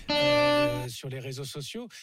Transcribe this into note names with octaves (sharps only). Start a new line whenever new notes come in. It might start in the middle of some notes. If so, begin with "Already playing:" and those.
D4